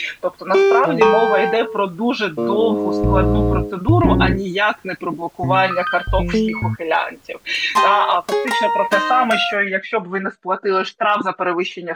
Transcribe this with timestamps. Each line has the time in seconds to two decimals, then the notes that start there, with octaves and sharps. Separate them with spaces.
0.54 G4
0.86 E3
1.01 A4 G5 A#5 C#6
2.37 A#2
2.58 G#2
3.04 A#1
3.89 A2
4.04 A#1 F2 F#3 C#4
5.43 C3
5.56 E6
5.71 D#6
5.87 G6
6.07 G1
6.19 F3
6.34 A3
6.48 C#7
6.62 A2
7.75 G4 D#5 A5 C6
8.29 G#4 C#5
8.47 A#4 A#5
8.92 D#4 C5 D#5
9.31 F5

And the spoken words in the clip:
Тобто, насправді мова йде про дуже довгу складну процедуру, а ніяк не про блокування карток всіх ухилянців. Та а фактично про те саме, що якщо б ви не сплатили штраф за перевищення